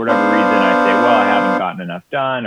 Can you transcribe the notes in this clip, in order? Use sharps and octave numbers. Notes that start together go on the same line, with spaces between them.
B3 D4 C5 F5